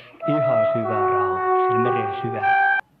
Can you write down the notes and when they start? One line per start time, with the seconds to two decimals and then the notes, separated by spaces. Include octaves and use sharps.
0.22 E5
0.84 F#4
1.33 F#4
1.84 G4
2.41 G5